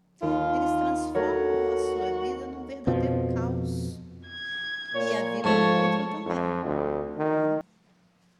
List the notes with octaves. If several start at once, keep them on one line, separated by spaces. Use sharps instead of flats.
D#2 F4
A3 F#4 A#4 C#5
F2 B2 F3
G#6
A#2 C#5
G#2 F3 A3 C#5 A5
F2
D2
D#3